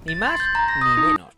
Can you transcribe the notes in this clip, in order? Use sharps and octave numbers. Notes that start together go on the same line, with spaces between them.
A6
C6
G6
A#5
A#6
D#6
D#4